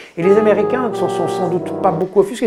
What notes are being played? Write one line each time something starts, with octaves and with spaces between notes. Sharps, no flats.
G#2 D#3 F#3 G#4
G#4
A#2 F#3 G4
G2 D#3 F#3 E4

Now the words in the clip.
Et les Américains ne s'en sont sans doute pas beaucoup offusqués.